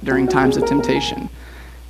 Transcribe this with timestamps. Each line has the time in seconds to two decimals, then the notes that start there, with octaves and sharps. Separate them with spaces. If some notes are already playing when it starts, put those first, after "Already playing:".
0.11 B2 F#4
0.28 F#4
0.44 E2 G#4
0.62 A#4
0.79 B2 A#4
0.96 G#5